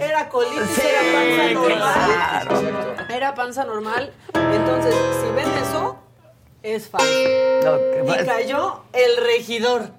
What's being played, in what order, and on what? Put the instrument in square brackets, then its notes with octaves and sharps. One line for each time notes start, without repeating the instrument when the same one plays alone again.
[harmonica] A4 D5
[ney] E4
[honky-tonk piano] D2 C4 C#5 C#6
C6 D#6 F6 B6 C7
A#5
G3 G#3 C4 B4 D5 D#5
G#6
[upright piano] E1 E4 G#6 [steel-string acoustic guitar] F3 [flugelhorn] D#4
[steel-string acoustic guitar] G#4 B4 C5
[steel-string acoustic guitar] G3 C#4 E5 [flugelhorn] G4
[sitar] C4 A#4 C5